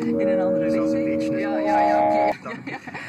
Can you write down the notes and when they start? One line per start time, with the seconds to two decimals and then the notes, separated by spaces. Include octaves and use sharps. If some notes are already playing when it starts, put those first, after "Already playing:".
Already playing: A#3 D#4 A#4
0.13 C#5
0.58 A#3 D#4
1.51 G#3 D#4 D#5
1.65 G#5
1.73 F5
1.81 D#5
2.12 C#5